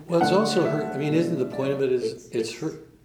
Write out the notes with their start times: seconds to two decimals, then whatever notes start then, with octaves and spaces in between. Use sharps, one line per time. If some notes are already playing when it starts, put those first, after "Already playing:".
0.20 D3 A3 D4 F#5
0.65 E5
1.09 B2 G#3 D4
1.52 D5
1.61 C#5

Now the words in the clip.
Well, it's also her. I mean, isn't the point of it is It's- it's, her.